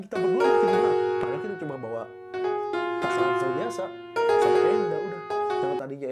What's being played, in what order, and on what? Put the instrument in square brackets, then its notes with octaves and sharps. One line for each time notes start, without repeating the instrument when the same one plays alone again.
[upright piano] F#4
A#4
G#4
G#4
F#4
F#4
G#4
F4
F4
F#4
F4
A#4
G#4
F#4
G#4
G#4
F#4